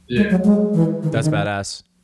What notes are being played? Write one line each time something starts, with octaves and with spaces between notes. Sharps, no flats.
G#3
F#3
G#3
E3
D#3
C#3
D#3